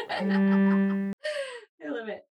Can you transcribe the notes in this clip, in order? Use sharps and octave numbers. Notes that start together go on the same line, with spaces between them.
G3